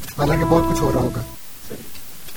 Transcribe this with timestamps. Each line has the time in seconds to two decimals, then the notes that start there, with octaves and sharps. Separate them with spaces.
0.22 B1 E4